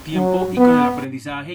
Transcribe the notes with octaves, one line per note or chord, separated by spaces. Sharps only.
F#3
B3